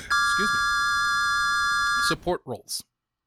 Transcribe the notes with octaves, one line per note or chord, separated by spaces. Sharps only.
D6 F6 G#6